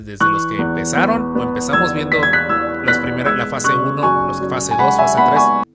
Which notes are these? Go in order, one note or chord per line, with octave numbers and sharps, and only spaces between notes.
E3 C#6 F#6
E2
B3
B3
E2 E6 G#6
E2 B6
G#6
F#6 B6
E3 E6 G#6
B3 F#6 B6
G#3 E6 G#6
C#3 C#6 F#6
F#2 G#5 C#6
F#2
G#5
G#3 F#5 B5
E5 G#5
B3 F#5 B5
G#5 C#6